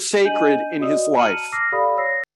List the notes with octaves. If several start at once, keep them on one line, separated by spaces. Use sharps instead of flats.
D4 D#5 G#5 G6 D#7 F#7
F#4 D5 D#5 D#6 E6
A5 A#5 F6 C#7 D#7 F#7
D6 E6 F6 A#6 C7
G4 A4 D5 F5 B5 D#6
C#5 E6 A#6 C7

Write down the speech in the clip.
sacred in his life.